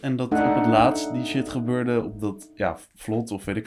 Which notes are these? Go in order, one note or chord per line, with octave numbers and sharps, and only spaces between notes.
A3 D4 D#4 A4 F#5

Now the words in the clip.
En dat op het laatst die shit gebeurde op dat ja, vlot of weet ik